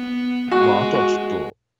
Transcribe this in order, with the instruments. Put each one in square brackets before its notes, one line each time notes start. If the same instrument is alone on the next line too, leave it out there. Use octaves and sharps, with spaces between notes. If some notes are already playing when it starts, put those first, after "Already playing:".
Already playing: [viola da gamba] B3
[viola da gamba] G#3 [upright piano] F#4
[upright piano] F#4